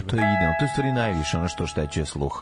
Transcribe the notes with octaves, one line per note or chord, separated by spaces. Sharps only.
E5 G#5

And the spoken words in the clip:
To je idealno. To je u stvari najviše ono što oštećuje sluh.